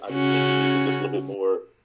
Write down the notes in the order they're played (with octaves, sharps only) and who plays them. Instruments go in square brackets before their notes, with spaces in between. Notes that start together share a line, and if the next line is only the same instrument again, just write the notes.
[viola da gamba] C#3 C#4 F#4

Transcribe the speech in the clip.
I just think he needs to just a little bit more,